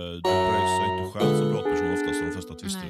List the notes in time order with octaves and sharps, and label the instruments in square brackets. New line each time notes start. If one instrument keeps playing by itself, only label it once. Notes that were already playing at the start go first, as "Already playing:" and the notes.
[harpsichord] F#2 E4 C#5 [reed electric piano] F#4 [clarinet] A#5
[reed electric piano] D3 G#3 F4 [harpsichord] B3 A4
[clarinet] D4 [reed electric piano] G#4